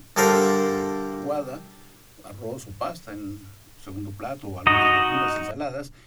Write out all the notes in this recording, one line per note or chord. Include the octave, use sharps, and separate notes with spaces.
G2 D3 A4 A#4 C5
D#4 F#4 D#5